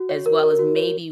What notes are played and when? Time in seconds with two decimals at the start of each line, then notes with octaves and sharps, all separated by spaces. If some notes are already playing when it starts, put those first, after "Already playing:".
Already playing: F#4
0.09 C#5
0.26 A#4
0.42 A#4
0.59 F#4
0.76 C#5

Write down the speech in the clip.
as well as maybe